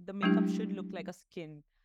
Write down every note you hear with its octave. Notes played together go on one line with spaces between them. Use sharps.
F#3 G#3 A3 D4 E4 G4